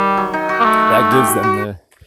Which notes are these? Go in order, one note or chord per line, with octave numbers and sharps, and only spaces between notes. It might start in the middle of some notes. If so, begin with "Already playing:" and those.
Already playing: D#3 G3
F#3
D#4
F#4
A#3
A3
G4
F#4
F#4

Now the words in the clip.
that gives them the